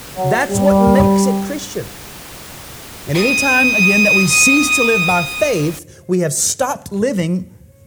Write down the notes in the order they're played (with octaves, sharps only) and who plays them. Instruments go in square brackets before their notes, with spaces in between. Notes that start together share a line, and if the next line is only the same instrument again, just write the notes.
[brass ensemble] F#3
G3
[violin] D#6 D#7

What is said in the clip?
That's what makes it Christian. And anytime, again, that we cease to live by faith, we have stopped living